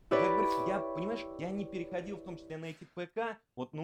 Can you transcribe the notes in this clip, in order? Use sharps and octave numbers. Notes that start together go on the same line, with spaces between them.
E4 G4 B4 C#5 D5